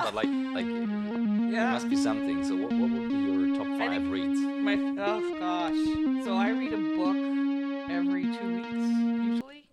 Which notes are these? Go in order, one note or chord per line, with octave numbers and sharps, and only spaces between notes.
C#4
C4
A#3
G#3
A#3
G#3
A#3
C#4
A#3
C#4
F4
D#4
D#4
D#4
C4
A#3
C4
D#4
C#4
A#3
A#3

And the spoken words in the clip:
But like like uh, there must be something. So what what would be your top five reads? My oh gosh. So I read a book every two weeks usually.